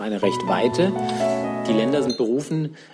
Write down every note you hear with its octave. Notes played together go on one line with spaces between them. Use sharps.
B2 B5
A3 A5
B2
A3 F#5
C#4 E5
C#4 D#5
C#3 C#5
C#3 A4